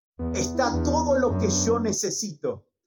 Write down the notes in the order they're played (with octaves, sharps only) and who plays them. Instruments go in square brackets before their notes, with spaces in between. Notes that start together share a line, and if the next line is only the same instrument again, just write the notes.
[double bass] E2 [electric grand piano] B3
[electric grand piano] B3
E4
D4
[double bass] E2 [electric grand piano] B3
[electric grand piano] D4
[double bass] F#2 [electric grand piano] D4
[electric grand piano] B3
D4